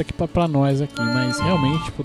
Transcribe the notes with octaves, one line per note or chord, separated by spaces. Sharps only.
D4 F6
G1 C2 G2 A5 C6
A1
D6